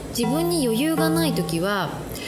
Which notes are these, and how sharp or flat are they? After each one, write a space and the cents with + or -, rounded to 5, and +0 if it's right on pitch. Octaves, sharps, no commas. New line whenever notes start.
E3 +0 F#5 +0 B5 -45
E3 +20 C#6 +0